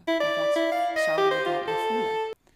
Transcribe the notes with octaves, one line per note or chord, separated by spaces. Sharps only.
E4
D5
E4
F5
D#5
G4
C5
F4
A4